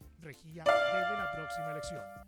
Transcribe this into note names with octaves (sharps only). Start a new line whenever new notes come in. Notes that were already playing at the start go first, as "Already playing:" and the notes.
D5 F5